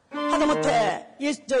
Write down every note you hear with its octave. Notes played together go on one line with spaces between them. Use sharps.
D4 C6
D#3